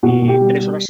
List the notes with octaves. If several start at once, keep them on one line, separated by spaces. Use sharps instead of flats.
B2 F#4
B2
G4
G3
G3